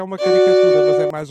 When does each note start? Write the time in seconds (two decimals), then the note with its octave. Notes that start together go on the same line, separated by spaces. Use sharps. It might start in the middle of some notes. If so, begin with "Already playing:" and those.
0.18 F#4 D5